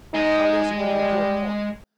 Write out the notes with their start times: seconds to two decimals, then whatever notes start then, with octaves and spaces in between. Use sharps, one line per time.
0.14 G#3 D#4 D#5
0.78 G3